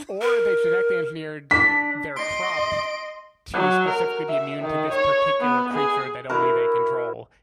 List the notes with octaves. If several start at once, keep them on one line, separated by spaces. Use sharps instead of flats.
A#4
D4 B6
D#5 C6 D7
F#3
A#4
E5
D#3
C#5
B3
G#4
E4 F#4 A#4